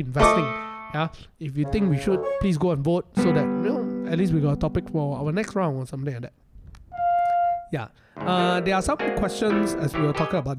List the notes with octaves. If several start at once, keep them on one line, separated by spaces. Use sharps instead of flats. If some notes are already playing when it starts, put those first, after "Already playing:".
A3 A4 D#5 D6 D#6
C#3
D2
C#5
G3 B3 B4
F5
D2 G#2
F3 G3 A3 A#4
G#3 A#3 C4 D4 F#4 G#4
E3 F3 G3 A3 B3 E4
E3 E4 G4 C#5
G4 A4 B4 D#5 G#5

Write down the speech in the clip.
investing. Yeah, if you think we should, please go and vote so that you know at least we got a topic for our next round or something like that. Yeah, uh, there are some questions as we were talking about